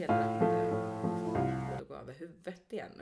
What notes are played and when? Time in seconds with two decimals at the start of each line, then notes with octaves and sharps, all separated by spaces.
0.09 A2 F4
0.41 F3 A3
0.71 A2
1.03 F3 A3
1.27 E4
1.35 C2 F4